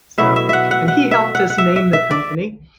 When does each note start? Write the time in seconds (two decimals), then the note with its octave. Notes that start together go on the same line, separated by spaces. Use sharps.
0.18 B2 F#3 A3 E4 E5
0.36 E5
0.49 E5 F#5
0.71 F#5
0.88 F#5
1.11 E5
1.35 F#5
1.50 F#5
1.58 E5
1.76 E5
1.93 E5
2.11 D5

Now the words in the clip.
So, and he helped us name the company.